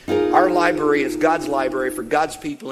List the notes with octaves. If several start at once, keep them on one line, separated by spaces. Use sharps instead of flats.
D#4 F4 G#4 A#4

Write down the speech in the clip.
Our library is God's library for God's people.